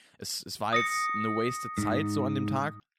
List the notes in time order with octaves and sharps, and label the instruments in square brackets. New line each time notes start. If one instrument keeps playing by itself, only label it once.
[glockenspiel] D#6 A#6 C#7
[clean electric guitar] G#2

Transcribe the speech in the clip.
es, es war jetzt eine wasted Zeit so an dem Tag